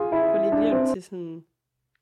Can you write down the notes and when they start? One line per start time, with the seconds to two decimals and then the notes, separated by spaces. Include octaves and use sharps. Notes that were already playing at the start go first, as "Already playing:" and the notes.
Already playing: F4 G#4
0.12 E4
0.52 D4
0.72 C4